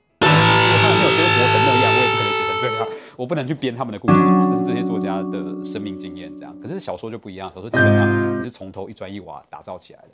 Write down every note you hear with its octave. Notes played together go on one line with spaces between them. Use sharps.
A4 B4
F#3 C#4 D4
G#2 C3 F4 D#5 G6